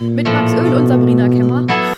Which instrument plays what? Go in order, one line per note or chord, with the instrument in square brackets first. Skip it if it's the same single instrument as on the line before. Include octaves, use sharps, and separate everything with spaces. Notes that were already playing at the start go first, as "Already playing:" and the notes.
Already playing: [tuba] A#2
[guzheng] A2 F3 A3
[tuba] B2
[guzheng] F#3 B3 E4 A4